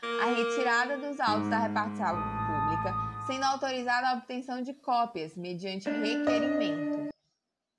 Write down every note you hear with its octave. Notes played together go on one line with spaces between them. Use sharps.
A#3
G#2
A1 A5 D#6
D4
D#5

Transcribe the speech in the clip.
a retirada dos autos da repartição pública, sendo autorizada a obtenção de cópias mediante requerimento.